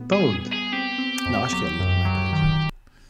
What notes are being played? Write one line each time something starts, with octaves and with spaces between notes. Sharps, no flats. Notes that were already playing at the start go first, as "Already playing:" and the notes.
Already playing: B3
G#4
G3
B3
G#4
C4 G4
C4
F2
F#3
F#2
F#3
D#3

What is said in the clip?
Para onde? Não, acho que é Lille, não é Paris, é Lille.